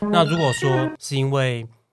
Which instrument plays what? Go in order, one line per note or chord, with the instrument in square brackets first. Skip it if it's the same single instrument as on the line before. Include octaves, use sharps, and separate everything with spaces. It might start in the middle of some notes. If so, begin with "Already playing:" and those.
[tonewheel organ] G#3
F6
A#5
F#4
D#4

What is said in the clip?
那如果说是因为